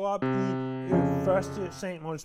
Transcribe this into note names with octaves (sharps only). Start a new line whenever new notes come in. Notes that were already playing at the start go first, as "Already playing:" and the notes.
C3
F2 C#3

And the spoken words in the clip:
op i øh, 1. Samuels